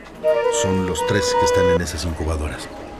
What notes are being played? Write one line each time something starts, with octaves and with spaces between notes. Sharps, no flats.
A#4 D#5
D5
B4
D5
B4 A#5
A#5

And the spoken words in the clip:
Son los tres que están en esas incubadoras.